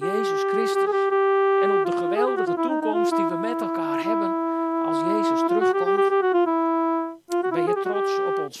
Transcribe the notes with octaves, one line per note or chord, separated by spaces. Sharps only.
G4
G4
G#4
G4
G4
F4
G#4
G4
F#4
F4
E4
D#4
D#4
F4
E4
E4
E4
F4
F#4
G4
G4
G4
G4
F#4
F4
E4
F4
F#4
E4
F4
G#4
G4
F#4
G4